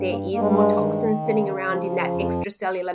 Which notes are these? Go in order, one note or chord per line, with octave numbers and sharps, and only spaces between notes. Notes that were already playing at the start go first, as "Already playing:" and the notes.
Already playing: G2
A#3
G2 A#3
G#3
G3
G#3
D#3
C#3
F3
F2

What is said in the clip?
there is more toxins sitting around in that extracellular